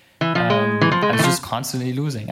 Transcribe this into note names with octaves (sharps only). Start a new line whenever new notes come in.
E3
F3
G#3
E3
F3
G#3
A3
E3
F3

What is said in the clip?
um, I was just constantly losing.